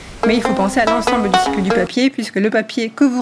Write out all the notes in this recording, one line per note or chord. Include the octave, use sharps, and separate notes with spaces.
A#3
C4
E4
B3
F#4
C#3
A#3